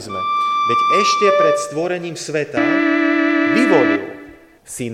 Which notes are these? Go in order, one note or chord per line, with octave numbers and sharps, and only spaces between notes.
D6
D5
D4 E4